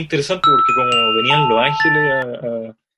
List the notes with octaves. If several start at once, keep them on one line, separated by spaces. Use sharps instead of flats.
E6
D#7
F7
A5
A6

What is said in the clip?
interesante porque como venían los ángeles a,